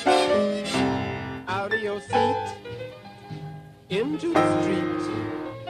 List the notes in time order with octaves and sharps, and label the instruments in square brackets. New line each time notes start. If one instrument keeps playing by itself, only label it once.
[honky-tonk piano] D4 F#4 C5 F5 F#5
G#3 D5
F1 C2
A6
A4 B4 G5 G#5
[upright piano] G#1 D#3 F3 D#5 G5 E6